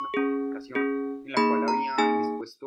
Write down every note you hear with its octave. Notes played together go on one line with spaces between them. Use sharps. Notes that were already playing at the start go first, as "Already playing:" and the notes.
Already playing: C#6
C#4 G#4
C#4 G#4
A#3 D#4 G#4 B5
A#5
A#3 D#4 G#4 G#5